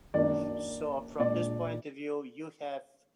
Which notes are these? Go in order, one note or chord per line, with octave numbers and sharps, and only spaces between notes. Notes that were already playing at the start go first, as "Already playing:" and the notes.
F#2 D#3 A#3 D4 D5
A#2 G#3 D4 D5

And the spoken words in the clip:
So from this point of view, you have